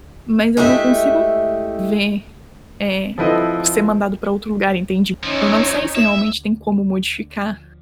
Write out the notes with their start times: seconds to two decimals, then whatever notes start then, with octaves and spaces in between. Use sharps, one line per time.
0.57 G#3 A3 E4 G4 E5
3.18 F3 C4 E4 A4 B4 D#5
5.23 E3 F3 C#4 D#4 C#5
5.96 E5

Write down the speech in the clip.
Mas eu não consigo ver é, ser mandado para outro lugar, entende? Eu não sei se realmente tem como modificar